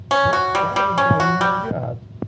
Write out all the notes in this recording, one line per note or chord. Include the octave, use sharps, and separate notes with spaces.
C#4
F#4
G3
G3
C#4
F#4
G3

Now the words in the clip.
não servem para o alívio imediato,